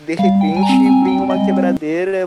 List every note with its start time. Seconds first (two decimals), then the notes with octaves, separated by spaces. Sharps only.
0.19 G3 F5
0.35 G3
0.41 G5
0.52 G3 G#5
0.63 A#5
0.69 C4
0.86 C4 G#5
1.02 C4
1.08 G5
1.19 C4
1.30 D#5
1.36 G3
1.53 C4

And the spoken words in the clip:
de repente vem uma quebradeira